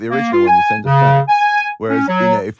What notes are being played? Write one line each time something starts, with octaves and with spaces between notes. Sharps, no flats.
A#3
F4
G#5
C#3
G#5
C#4
F#3